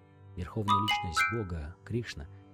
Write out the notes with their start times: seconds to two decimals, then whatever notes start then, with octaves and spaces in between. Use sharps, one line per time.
0.68 B5 D6 D#6
0.88 G#5 C7 F#7
1.17 E6 F#6 G6 C7 D7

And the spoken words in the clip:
Верховная личность Бога, Кришна,